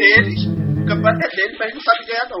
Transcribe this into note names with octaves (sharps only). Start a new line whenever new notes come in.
G#2 G3
G#2 F3
E3
G#2 D#3
D3
G#2 D#3
E3
G#2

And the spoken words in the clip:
deles, o campeonato é deles, mas não sabe ganhar não.